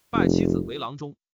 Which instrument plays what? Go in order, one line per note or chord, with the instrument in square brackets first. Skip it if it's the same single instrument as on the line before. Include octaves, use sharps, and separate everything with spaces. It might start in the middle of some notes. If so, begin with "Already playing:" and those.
[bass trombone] F1